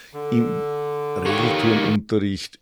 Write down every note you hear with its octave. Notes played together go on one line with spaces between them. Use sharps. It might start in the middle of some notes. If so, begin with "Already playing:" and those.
D3
D#3 G4 C#5 F5 G5